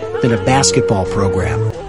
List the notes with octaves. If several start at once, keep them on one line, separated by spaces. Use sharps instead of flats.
A4
F#2 A#4
A2 A4